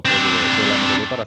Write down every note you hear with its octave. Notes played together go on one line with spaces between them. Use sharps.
C4 D4